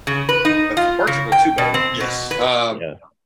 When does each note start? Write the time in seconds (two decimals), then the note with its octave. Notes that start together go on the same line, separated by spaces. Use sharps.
0.07 C#3
0.29 B4
0.45 D#4
0.77 F4
1.07 C#3
1.32 G5
1.58 B2
1.74 C4
2.00 B2
2.31 B4